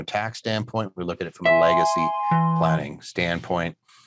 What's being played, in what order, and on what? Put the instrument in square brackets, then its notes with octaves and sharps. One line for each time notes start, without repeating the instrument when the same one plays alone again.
[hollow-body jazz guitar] E5 [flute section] G#5 C6
[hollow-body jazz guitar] E3